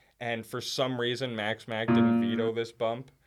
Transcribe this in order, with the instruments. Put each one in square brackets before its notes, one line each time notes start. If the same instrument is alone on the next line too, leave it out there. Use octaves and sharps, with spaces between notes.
[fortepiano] A#2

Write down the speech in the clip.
and for some reason Max Mac didn't veto this bump.